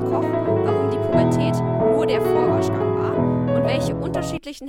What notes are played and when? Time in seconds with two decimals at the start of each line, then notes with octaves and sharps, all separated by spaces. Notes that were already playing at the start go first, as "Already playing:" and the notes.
Already playing: A1 A2 F#3 B3 D#4 F#4
0.11 E4
0.22 D#4
0.33 E4
0.45 G#2 D#3 F#3 A3 E4
0.56 F#4
0.68 G#4
1.12 E1 E2 B2 G#3 D#4 E4
1.79 B1 B2 A3 D#4
2.13 G#4
2.24 F#4
2.35 D#4
2.46 A1 G#2 F#3 E4
2.57 F#4
2.69 F#4
2.80 G#4
3.13 E2 B2 G#3 D#4 B4
3.48 C#5
3.65 D#5
3.81 C#2 C#3 E3
4.15 D#5